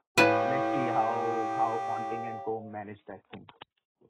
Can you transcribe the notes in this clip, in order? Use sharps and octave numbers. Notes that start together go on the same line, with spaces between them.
A2 G4 B4 C#5 F5 G#5 A5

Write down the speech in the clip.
let's see how how Ponting and co manage that thing.